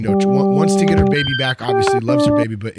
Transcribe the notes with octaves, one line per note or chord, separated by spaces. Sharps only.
G3
G6
G4
D4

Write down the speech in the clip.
know, wants to get her baby back, obviously loves her baby, but